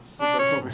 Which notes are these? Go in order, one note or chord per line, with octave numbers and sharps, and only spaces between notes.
D4
C#4